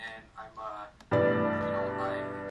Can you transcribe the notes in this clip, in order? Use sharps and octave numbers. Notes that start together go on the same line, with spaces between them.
G2 B2 E3 A3 D5 A6